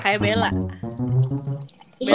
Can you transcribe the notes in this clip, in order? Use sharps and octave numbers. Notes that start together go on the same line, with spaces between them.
G#2
G2
F#2
A#2
B2
B2
C3
C#3
C#3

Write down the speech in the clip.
kayak Bella Iya.